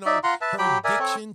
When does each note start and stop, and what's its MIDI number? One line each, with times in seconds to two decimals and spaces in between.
0.06 0.19 63
0.06 0.19 74
0.06 0.19 76
0.23 0.35 65
0.23 0.35 78
0.23 0.35 82
0.23 0.35 84
0.41 0.55 71
0.41 0.55 76
0.41 0.55 81
0.58 0.78 54
0.58 0.78 67
0.58 0.78 79
0.58 0.78 83
0.84 0.99 70
0.84 0.99 74
0.84 0.99 76
0.84 0.99 80
0.99 1.16 60
0.99 1.16 69
0.99 1.16 73